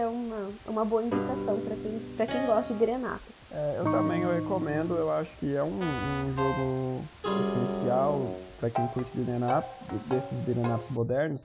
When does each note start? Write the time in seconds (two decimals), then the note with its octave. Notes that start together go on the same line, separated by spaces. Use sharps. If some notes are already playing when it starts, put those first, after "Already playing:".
1.11 G2 B2 F5
2.28 C#4 D#5
3.83 A2 E3 D#4 C#6
5.81 D2 B3
6.37 C5 F5 A5 C6
7.24 F#2 G3 F4 G#4
8.75 G#3 E5 G5
8.99 G4
9.48 C5 F#5 G5
9.89 F#3
10.11 C#4 G4
10.64 F4 G#4 C5